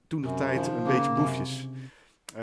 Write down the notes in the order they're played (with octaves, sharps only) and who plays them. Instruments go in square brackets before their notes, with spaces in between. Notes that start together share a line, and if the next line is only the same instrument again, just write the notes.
[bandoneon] F#2 [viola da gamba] C3
[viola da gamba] D#3 [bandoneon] F3
[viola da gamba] C#3 [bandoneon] A#3
[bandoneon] F#2 [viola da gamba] C3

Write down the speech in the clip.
toen de tijd een beetje boefjes.